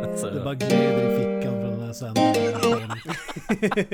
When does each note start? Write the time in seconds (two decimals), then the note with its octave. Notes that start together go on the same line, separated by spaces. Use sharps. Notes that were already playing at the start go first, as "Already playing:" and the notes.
Already playing: F3 G#3
0.60 G#3
0.70 G3 A#3
2.16 C4 D#4
2.34 A#3 D4
2.63 A#3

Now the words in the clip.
Så, Det bara glöder i fickan från den här sändaren.